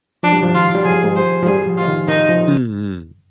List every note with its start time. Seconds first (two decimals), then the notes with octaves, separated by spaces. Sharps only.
0.23 F3 D4
0.33 G3
0.43 F3
0.54 D#3 F4
0.75 G3
0.85 F3 G#4
1.16 C5
1.42 F3
1.46 G3 G#4
1.67 F3
1.77 F4
1.88 D#3
2.08 D#3 D#4
2.29 F3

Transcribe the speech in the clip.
その活動っていうか、うん